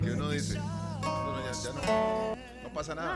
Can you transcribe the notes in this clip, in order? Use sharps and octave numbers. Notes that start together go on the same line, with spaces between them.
G#2 E3 G3
D#4 C#5
F#3 A3